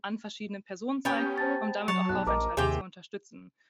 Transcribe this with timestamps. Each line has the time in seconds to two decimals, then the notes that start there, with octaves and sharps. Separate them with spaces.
1.05 B3 C#4 G4 G5 G#5 A#5 B5
1.38 C5 A5 A6
1.88 F#3 A5 C#6 C#7 F7
2.09 B1 F#6
2.27 A#1 A#4 D#5 A#5 D6
2.57 D#2 C3 G#4 G5 G#5 D6 G6 F7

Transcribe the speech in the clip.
an verschiedenen Personen zeigt, um damit auch Kaufentscheidungen zu unterstützen.